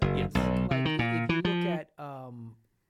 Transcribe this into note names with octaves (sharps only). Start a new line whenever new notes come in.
F#1
B1
C3
D#3
A#2
E3
F3